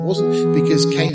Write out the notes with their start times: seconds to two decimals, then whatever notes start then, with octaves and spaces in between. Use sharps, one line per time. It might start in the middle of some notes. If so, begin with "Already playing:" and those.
Already playing: E3
0.15 B3 G#4
0.41 E3
0.67 C#4
0.92 D3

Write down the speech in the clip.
wasn't because Cain